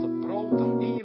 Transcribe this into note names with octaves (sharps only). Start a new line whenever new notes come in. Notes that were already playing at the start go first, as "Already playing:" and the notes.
Already playing: B2 E4
B2 A#3 C#4